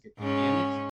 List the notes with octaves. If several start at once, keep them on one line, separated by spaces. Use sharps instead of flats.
G#2 C#4